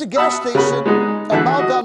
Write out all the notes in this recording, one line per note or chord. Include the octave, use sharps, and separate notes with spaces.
E5 F#5 A5 B5 D#6 E6
C#3 B3 A#4 B5
G#3 B3 D#4 G#4
D3 E3 A4 E5 F#6
F#4 D#5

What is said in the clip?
a gas station a mile down